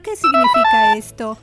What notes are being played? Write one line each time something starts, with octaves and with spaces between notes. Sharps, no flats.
E6
E5
B5
E5
A5